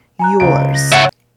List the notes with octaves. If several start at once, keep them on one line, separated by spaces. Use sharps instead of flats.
G#5 A#5 F#6
C#2 D7
A#6
C#5 E5 F#5